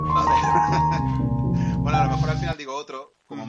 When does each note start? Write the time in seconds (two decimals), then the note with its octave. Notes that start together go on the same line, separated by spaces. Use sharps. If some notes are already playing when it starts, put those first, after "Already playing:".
Already playing: D#2 D#3 C#6
0.10 C6
0.19 D#3
0.27 A#5
0.43 D#2 G#5
0.68 D#2
0.93 C2
1.19 A#2
1.44 F3
1.68 C2
1.93 D#3 G5
2.19 D#3